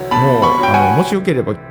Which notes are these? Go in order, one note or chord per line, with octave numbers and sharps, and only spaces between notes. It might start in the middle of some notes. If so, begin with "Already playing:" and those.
Already playing: F#3
B2 A5 B5
B5 C#6
F#3
G5
F#5 G#5